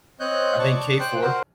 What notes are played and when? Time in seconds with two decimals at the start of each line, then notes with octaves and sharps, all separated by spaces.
0.20 C4 C#5 D#5 F#6 G6
0.59 D5 A5 C#6
1.00 C5 G5 F#6
1.21 F#4 A#4 C5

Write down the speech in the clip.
I think K4